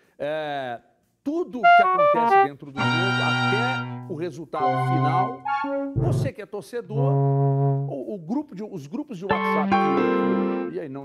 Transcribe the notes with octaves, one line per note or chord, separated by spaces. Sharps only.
F5
F#4
D5
A#3
G4
B2 G5 A#5 F6
C3 F#5 C6
G#5 A5 C#6 F6
C#4
G#1 A2 C3
C#3
G3 A4 C6 C#6
F4 A4 G5 C#6 G6
A#3 C4